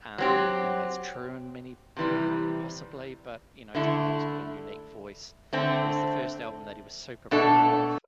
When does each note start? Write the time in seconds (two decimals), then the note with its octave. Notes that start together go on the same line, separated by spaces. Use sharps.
0.18 F#3 C4 G4
1.97 C3 E3 G3
3.75 D3 A3 E4
5.53 D3 A3 C4
7.31 B2 A3 D4 A4